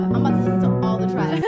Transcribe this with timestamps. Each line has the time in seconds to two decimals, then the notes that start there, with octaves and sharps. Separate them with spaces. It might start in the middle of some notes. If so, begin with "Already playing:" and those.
Already playing: F#3
0.11 A#2
0.30 F#3
0.46 F#3
0.64 B2
0.83 F#3
0.99 F#3
1.18 D#3